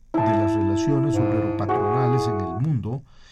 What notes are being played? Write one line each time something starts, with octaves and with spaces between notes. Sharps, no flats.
E4 A5
G#2
F#4 G#4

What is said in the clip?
de las relaciones obrero-patronales en el mundo